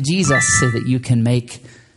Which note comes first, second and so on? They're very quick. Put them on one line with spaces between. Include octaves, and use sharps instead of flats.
E6 D6 A6 B6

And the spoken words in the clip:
Jesus so that you can make